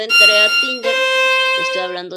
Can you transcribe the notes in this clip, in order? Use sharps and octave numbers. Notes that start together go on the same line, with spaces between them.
F6
C5